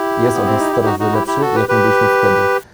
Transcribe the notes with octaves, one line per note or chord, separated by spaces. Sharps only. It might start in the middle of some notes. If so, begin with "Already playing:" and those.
Already playing: E4 G4
B3
C4
D#4
E4
D#4 F#4
D#4 F#4
E4 G4
E4 G4
F#4 A4
G4 B4
G4 B4